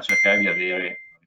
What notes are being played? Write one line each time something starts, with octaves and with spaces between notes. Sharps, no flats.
C7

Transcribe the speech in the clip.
cercare di avere,